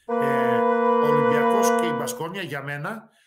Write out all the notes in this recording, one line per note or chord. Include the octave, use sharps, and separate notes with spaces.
A#3 B4